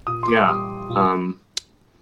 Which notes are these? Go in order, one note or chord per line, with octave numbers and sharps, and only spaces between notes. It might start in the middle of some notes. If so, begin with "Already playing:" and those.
A#2 D#6
C6
D6
G3 D#6
A#2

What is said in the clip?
Yeah. Um,